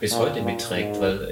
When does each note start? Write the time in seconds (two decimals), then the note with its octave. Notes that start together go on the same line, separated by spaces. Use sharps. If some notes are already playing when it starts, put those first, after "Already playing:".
0.11 A#2
0.41 A#2
0.72 G#2